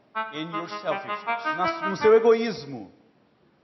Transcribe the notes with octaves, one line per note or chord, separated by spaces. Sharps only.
A3
G#3
G#3
G3
G#3
A#3
D#4
E4
D#4
D4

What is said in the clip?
in your selfishness, na no seu egoísmo,